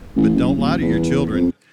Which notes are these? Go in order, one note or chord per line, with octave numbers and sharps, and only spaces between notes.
A1
F#1
D#1
E2
F2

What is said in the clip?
but don't lie to your children